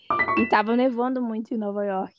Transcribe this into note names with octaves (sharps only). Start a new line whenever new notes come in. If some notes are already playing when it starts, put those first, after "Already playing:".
D6
B6
C#6
E7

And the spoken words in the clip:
E tava nevando muito em Nova York.